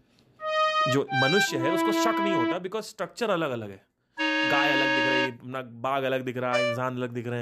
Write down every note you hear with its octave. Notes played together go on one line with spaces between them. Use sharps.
D#5
G5
E4
D#4 C#5
D5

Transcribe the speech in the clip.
जो मनुष्य है, उसको शक नहीं होता बिकॉज़ स्ट्रक्चर अलग अलग है। गाय अलग दिख रही है अपना बाघ अलग दिख रहा है इंसान अलग दिख रहे